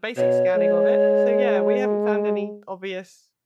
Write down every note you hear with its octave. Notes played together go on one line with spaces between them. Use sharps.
B2 C#5
G#3